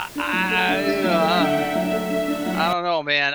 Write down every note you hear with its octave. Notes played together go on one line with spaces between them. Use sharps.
D4
F#3
A3 E5
D3
D4 G5
F#3
A3 F#5
D3
D4 E5
F#3
A3
D3
D4 F#5
F#3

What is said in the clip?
I, uh, I don't know, man.